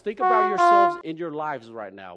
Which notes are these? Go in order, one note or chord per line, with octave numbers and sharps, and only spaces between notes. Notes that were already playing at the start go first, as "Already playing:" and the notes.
F#4
F4